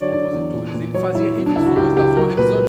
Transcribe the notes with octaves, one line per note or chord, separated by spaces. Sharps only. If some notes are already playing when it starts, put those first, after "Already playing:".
Already playing: D3 F#3 C#5 D5
D3 D5
E2
A#2
A#2
F#3 C#5
F#3 E4
F#3
D4
C#2 E4
F#4
C#2 G4
C#2 G4
F#3 A#4
A#2 B4